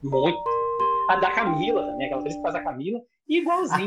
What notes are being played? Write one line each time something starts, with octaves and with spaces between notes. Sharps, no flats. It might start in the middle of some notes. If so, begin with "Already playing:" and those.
D5 A#5
A#4 C6
G4 C6
G4
D4 G5
D5
D4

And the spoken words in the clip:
muito. A da Camila também, aquela atriz que faz a Camila, igualzinha.